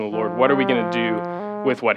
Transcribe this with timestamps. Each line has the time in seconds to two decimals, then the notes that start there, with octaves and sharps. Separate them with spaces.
0.12 F3
0.44 G3
0.76 F3
1.39 G#3